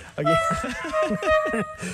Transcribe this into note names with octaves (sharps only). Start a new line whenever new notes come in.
E5
D#5
D#5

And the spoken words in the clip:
OK.